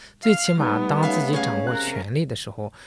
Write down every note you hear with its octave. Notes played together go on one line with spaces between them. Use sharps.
F5 F6 C7
G3 A3 B3 D#4
C#4 E5 F5
C#4 G#4 C#5 F5
C3 A#4 F#6